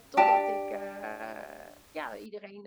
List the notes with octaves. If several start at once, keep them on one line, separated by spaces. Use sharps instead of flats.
D4 G4 A5